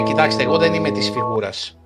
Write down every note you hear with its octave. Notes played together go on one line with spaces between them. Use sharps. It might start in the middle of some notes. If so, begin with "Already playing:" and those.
Already playing: A2 B4 D#5 A5 C#6
G#2 B4 D#5 A5 C#6
B4 D#5 A5 C#6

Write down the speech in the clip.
κοιτάξτε, εγώ δεν είμαι της φιγούρας.